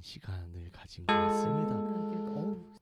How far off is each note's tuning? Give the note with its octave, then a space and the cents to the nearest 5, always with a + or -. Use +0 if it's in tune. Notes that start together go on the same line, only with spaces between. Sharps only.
G#3 +0 F4 +40 A4 +0